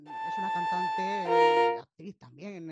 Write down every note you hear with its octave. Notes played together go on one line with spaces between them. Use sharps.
A5
F4 A#4